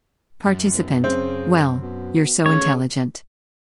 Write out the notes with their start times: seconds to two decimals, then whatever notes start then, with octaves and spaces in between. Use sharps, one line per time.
0.46 F#2
0.73 B1
1.04 C#3 C4
1.82 B2
2.46 C#3 A3 C#4 C#5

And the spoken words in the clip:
Participant, well, you're so intelligent.